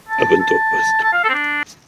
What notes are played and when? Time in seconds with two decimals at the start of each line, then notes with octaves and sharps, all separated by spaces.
0.09 A5
0.40 A5
1.03 A5
1.13 F5
1.24 A4
1.29 C4
1.34 D4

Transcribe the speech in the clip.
Abonne-toi au poste.